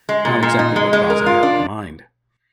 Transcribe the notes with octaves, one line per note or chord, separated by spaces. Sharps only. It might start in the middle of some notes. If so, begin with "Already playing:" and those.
G#3
A#2
A#2
D#4
G#3
G#3
A#4
F4
D4